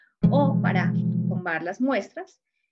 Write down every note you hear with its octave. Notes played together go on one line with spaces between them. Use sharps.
B2 E3 F3 G#3